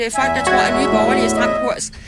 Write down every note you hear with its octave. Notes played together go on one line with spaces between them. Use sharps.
E2 E5 G#5
G#3 F#4 G#6
A2
D#5